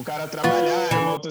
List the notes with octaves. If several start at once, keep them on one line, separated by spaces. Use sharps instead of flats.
F4 F#4 B4
E3